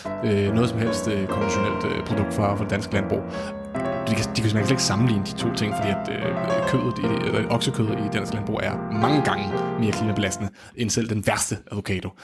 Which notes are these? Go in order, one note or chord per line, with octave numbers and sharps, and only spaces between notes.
G1 E5
F2 E3 A#3 C#4
G1 C#5
F2 E3 A#3 C#4 C5
A#4
C5
G1
F2 E3 A#3 C#4
G1
F2 E3 A#3 C#4
C#2 C#5
C3 F3 C4 E5
C#5
E5
C#2
C3 F3 C4
C#2
C3 F3 C4
F5
C#2 E5
C3 F3 C4 C#5
E5
C#5
C#2 C5
C3 F3 A#3 A#4
C#2
C3 F3 A#3
C#2
C3 F3 A#3
F4
G4
C#2 G#4
C3 F3 A#3 G4
G1 F4